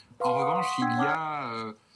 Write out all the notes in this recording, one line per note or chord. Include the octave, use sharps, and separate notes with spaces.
B4 F5 C6
F#5 C#6 D#6
C6 B6
D4 F#5 G5 E6 G#6
C#5 F#5 A5 D6 D#6 F6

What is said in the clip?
En revanche, il y a